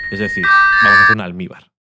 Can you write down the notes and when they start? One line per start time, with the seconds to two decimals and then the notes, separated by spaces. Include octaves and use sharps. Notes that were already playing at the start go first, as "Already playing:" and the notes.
Already playing: A#6
0.43 D6 G6 B6
0.72 A6
0.80 G#6
0.88 A6